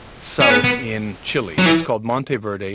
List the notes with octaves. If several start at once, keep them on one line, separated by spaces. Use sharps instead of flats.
C#4
B3
B3
F#3
E3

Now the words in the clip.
south in Chile. It's called Monteverde.